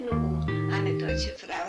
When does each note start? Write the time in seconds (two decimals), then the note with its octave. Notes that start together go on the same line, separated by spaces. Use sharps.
0.12 D#2 A#3
0.48 A2 D#3 G4
1.08 C#2 C5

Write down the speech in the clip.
nur um, eine deutsche Frau